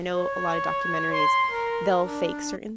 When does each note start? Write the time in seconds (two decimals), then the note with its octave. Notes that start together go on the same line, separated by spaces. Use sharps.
0.13 C#5
1.12 C6
1.51 A#4
2.01 D4